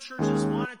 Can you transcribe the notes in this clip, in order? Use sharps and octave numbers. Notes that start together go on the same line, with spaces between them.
D#2 D#3 G#3 C#4 G#4